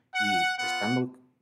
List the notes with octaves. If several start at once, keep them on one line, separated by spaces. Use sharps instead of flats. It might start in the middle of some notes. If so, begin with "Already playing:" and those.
F#5
B3 F4 F#5